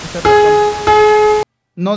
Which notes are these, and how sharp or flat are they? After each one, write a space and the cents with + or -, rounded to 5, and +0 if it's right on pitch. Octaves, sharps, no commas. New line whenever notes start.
G#4 +10
G#4 +35